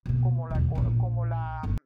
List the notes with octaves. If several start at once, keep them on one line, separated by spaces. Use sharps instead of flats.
B2 A#3
E1 D#2
A#1 A#2
G1 C#3